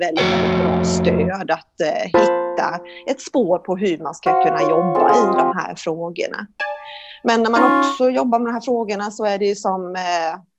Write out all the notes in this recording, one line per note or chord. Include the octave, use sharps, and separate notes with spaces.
F2 A3 F#4 C#5 G5
F4 C5 A5 B5
F#4 C5 F5
F4 C#5
G#3 C4 A4 A5
F4 G#4 D#5
C4 G4
D5 G#5 A5
C#4 D#4 F4 C#6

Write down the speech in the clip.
väldigt, väldigt bra stöd att hitta hitta ett spår på hur man ska kunna jobba i de här frågorna. Men när man också jobbar med de här frågorna så är det ju som eh,